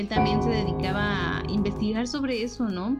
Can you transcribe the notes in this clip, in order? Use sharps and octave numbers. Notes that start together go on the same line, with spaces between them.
D1 G#1 F#5 B5 D7